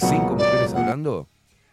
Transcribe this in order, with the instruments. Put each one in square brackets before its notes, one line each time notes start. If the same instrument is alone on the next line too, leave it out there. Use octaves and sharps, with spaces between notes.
[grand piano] C#2 B2 F#3 A#3 [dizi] F#5
[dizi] D5
[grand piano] A#2 [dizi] F#5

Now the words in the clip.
cinco mujeres hablando.